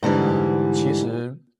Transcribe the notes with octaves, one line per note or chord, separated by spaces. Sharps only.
G#2 D3 E3 G3